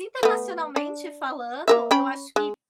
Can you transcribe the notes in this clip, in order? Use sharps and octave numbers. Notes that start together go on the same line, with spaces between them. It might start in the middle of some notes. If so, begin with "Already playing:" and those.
A3 B3
D4
A#3 A#4 E5
C#4 G5 B5
G#3